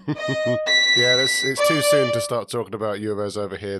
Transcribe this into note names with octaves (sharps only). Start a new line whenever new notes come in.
D#5
B6
D5